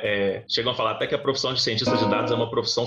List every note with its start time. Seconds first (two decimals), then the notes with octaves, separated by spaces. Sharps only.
1.86 A#2 B3 C4 D#4